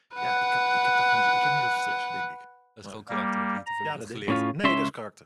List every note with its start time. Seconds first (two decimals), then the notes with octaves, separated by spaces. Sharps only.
0.16 B4 F#5
3.09 G3 A#3
3.66 A#5
4.28 A2 C#4 F4
4.64 C#2 C#3 C#4 E5 C6